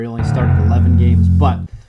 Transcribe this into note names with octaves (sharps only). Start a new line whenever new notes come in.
D1
F1